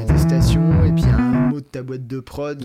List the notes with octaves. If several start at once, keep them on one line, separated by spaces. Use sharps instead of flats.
D2 D3 E3
B1 A2
G1 F2 D3
C2 B2
B3
D3 B3